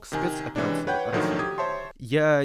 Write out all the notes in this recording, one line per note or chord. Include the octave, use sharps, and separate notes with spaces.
C3 D#3 G#5
C3 E3 G#3 C#4 D4
B4 C#5 F#5 G5 G6
A#1 A2 D3 D#3 F3 F#3
G4 D#6 G#6
C5 C#5 E5 A5 C6